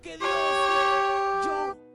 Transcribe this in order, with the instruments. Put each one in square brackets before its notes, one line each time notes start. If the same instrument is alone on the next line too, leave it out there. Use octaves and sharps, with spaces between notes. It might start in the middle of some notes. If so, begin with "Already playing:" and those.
[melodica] G4 [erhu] C#5